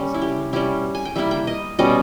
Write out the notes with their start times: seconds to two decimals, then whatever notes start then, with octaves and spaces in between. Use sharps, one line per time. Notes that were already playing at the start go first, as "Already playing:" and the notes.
Already playing: G3 A#3 C#4
0.14 E4
0.22 G4
0.53 G3 C#4 E4 G4
0.95 G#5
1.05 G5
1.16 G3 A#3 E4 E5
1.31 G5
1.47 D#5
1.79 B2 G3 C#4 D#5